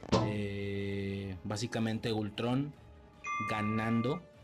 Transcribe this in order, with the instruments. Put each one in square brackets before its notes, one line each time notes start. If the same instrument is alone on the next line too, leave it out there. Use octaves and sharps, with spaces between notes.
[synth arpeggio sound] C2 A#2 F#3 E4 A4 C5
[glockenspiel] D6 C7 D#7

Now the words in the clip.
Eh, básicamente Ultron ganando